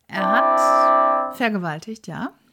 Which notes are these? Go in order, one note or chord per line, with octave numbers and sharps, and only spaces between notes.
C4 D4 E4 D5